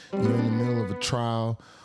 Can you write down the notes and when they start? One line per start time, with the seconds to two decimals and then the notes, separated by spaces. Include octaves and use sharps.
0.12 G3 C4
0.25 B3
0.38 D4
0.52 B3